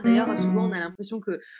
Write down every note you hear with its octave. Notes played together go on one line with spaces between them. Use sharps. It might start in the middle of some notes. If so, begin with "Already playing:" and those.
A#3
B3
D#4
F#3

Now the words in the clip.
d'ailleurs souvent on a l'impression que